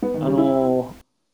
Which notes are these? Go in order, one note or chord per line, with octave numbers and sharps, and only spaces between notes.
B3
D#3
G3
E4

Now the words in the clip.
あのー、